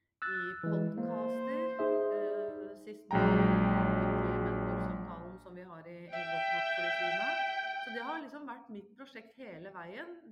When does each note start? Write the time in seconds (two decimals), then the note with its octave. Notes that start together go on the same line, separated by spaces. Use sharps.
0.22 E6 F#6 A6
0.64 E3 G#3
0.98 A#3 C5
1.79 D#4 G#4 E5
3.11 A#1 F#3 G#3 G5 A#5
6.12 E5 G5